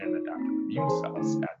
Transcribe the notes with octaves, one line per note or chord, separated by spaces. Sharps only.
D#4 F4 C#5
A#3 C4
D#4
E3 A#4 C#5 G#5 C6
G#4 C5 C#5 A5 A#5 C6
D3 A3 D4 E4